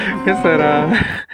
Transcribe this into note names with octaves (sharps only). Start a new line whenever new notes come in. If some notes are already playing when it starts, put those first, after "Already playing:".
Already playing: F#3
C4
F#5
B2
C5
G3 A#4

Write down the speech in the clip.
questa, era